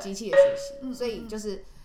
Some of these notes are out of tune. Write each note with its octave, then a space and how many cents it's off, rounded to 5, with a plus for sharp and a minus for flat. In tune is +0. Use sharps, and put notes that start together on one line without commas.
C#5 +10